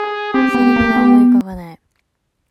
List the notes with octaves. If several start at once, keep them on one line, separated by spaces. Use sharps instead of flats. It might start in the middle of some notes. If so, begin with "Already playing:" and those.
Already playing: G#4
C4 G4
B3
A#3
B3